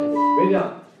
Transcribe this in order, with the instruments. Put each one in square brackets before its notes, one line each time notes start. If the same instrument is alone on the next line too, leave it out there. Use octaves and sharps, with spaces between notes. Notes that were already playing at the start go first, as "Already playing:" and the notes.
Already playing: [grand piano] D4
[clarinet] B5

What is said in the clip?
보게 돼요. 왜냐?